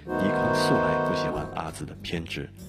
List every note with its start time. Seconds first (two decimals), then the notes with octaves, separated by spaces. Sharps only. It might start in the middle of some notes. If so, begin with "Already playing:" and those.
0.08 D#3 A3 B3 D#4 F#4 C5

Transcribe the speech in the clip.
倪匡素来不喜欢阿紫的偏执，